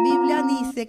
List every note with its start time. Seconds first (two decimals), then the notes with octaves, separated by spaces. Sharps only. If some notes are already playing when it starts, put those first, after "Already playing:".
Already playing: F4 A#5
0.10 C4
0.37 C4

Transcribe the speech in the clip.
Biblia dice